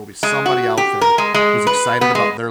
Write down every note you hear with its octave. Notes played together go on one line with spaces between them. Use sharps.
G#3
F#4
G4
A#4
G#3
G#3
B4
B3
G#3